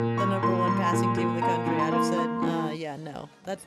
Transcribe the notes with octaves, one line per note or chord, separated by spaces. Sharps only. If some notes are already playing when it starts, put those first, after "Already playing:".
Already playing: A#2
G3 C#6
A#2 C6
G3 C6
A#2
A#2
A#3 A#5
E3
C6
A#3
A#3
E3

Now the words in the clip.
the number one passing team in the country, I'd have said, uh, yeah, no, that's